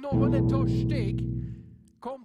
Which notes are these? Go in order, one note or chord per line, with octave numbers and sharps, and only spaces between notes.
B1 E2 A2